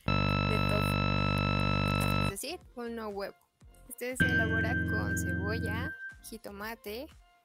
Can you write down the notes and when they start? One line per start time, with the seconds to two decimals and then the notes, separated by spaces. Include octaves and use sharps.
0.06 G1 E6
4.20 F2 A2 D#3 G6